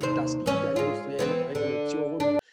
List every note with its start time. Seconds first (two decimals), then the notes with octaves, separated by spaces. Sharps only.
0.01 D#2 C3 C5
0.46 E3 C#4
0.76 G#3 F4
1.19 E3 B3 C4
1.55 D3
2.20 D4